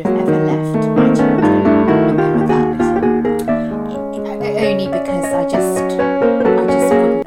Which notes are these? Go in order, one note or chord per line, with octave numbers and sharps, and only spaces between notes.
F#3 G#3 A#3
D#3
D#3
A3
D#3 A#3 C4
A3 B3 C#4
F#4
G2 D#4 F4
A3 D4 E4
D#3 E4 F#4
D#3
F4 G4
D#2
G4
F#4 G#4
D#2
D#2 F4 G4
G4
D#2 F#4 G#4
D#2 G#4 A#4
D#2 D5 E5
G#3
C#4
G#3
C#3
C#4 C#5 D#5
C#4
D5 E5
C#4
C#5 D#5
C#4
F#3 D5 E5
C#4 C#5 D#5
C#4 B4 C#5
A#3 A#4 C5
C5
F#3 A4 B4
C#4
B4
A#3 G#4 A#4